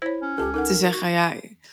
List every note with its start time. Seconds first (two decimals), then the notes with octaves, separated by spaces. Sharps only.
0.02 E4 C5 C#5
0.22 C#4
0.38 C#2 G4 A4 A5
0.54 D#4 A4 A#4 F#5
0.93 F#4